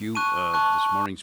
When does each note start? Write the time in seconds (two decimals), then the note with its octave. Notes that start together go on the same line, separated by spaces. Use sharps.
0.15 A5 C#6 F#6 D#7
0.54 A5 C#6 F#6